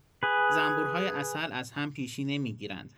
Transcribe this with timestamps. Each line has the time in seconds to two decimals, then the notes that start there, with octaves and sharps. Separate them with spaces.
0.23 G#4 B4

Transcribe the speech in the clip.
زنبورهای اصل از هم پیشی نمی گیرند.